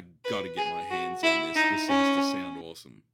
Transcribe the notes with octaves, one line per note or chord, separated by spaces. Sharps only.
B4
G#4
F#4
E4
D#4
C#4